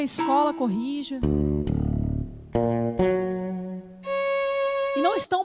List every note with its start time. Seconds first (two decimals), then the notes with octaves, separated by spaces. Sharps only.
0.19 E4 A#5
1.23 D2
1.67 D1
2.55 A#2
2.99 F#3
4.05 C#5